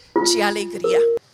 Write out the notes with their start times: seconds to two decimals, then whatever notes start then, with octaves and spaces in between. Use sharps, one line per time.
0.16 F4
0.84 A#4